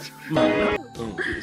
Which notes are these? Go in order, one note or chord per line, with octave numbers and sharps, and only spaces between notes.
G3 B3 C#4 D#4 G#4 B4 D#5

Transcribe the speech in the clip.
まあな、うん。